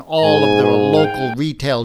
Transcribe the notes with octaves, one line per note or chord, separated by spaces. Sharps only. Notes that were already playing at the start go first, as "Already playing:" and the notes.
A#5
G#2 G#5
G#5
F5
G5